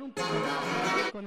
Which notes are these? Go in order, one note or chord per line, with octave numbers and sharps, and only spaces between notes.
F3 G#4
D#2 G#2
C#3 A#3
F2 D#3 B3
F#3 E4 F#4
F#4 G4 B4